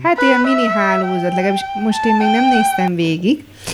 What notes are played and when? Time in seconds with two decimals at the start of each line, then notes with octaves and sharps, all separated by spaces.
0.17 B4
0.47 E5
1.06 G5
1.93 A5
2.23 G5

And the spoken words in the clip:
Hát ilyen mini hálózat, legalábbis most én még nem néztem végig,